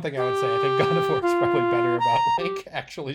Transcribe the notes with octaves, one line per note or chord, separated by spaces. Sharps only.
G4
F4
A#5
G4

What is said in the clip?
thing i would say. I think god of war is probably better about like actually